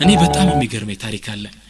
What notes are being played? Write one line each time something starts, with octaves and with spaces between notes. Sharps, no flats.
D2 F#5
G#5
F#5
F#5